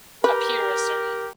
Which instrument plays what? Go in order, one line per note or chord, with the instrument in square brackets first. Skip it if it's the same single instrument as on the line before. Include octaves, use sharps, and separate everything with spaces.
[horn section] G4 A#4 [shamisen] B4